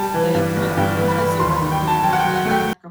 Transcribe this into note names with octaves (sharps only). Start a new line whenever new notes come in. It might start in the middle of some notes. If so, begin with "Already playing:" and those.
Already playing: G3 A5
E3
G2
G1
G2 G5
E3
B5
E3
D#2 C6
B5
D#3
G5
F#3
A5
F#3 G5
F#5
G5
F#3
F#5
A3
G5